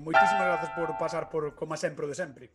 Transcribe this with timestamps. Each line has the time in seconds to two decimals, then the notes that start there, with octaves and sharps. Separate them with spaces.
0.14 E5 G5 A5 F6 A6